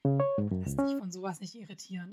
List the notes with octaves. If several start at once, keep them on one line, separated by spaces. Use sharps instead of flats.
C#3
C#5
G#2
F#2
C#2
C#4